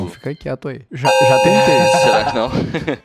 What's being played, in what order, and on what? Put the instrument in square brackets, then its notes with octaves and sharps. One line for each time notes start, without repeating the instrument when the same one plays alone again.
[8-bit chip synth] C5 G#5 A#5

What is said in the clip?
tudo- Fica quieto aí. Já, já tentei. Será que não?